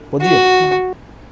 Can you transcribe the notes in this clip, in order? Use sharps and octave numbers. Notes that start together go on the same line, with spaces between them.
F#4